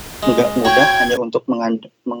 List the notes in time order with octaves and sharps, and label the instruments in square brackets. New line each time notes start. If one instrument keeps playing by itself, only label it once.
[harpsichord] G#3
[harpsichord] F#4 C#5 [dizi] G5 [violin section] G#6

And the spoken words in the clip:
nggak mudah hanya untuk meng,